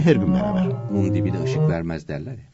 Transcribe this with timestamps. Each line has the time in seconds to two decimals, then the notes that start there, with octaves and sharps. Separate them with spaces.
0.13 F#3
0.26 F#3
0.39 G#3
0.51 F#3
0.64 C3
0.71 A#2
0.90 G#2
1.28 A#2
1.40 C3
1.53 D#3